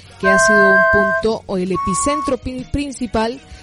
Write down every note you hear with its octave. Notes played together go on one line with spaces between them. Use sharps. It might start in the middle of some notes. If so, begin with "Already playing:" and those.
E5 C6 G6
C#6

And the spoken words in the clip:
que ha sido un punto o el epicentro principal